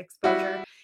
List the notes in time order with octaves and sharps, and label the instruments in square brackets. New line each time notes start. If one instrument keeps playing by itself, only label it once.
[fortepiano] G3 E4 F#4